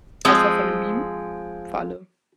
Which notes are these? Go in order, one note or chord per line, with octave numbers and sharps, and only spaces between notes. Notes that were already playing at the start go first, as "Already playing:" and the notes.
F3 G#3 C4